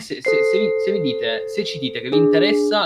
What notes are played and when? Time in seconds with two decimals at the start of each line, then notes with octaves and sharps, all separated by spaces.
0.25 A4 C5 C7
2.12 D4 G#4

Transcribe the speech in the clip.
Se, se- se vi, se vi dite, se ci dite che vi interessa,